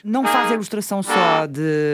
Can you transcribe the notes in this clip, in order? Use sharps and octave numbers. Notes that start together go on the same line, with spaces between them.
A#3 D#4 G#4
G3 A#3 D4 F#4 A4